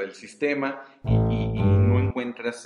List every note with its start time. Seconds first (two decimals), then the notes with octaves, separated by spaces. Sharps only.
1.05 A1
1.57 G2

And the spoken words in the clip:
del sistema y, y, no encuentras,